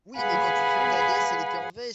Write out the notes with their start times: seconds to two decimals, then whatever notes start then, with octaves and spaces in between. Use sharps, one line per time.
0.16 G#4 B4 F5 F#5 G#5 B5